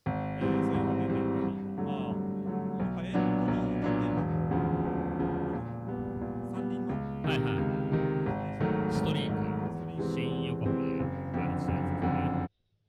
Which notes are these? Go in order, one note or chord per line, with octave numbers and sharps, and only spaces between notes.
G#1
G#2 E3 G3 C4
G#1
G#2 E3 G3 C4
G2
D3 F#3 A3
G2
D3 F#3 A3
B1
A#2 F#3 B3 D4
B1
A#2 F#3 B3 D4
E1
D2 C#3 F3
E1
D2 C#3 F3
A#2
G3 B3
A#2
G3 B3
C#2
C3 D#3
C#2
C3 D#3
G#1
G#2 D#3 F#3 A3
G#1
G#2 D#3 F#3 A3
E2
C3 E3 G#3 C4
E2
C3 E3 G#3 C4
F#1
F2 D3
F#1
F2 D3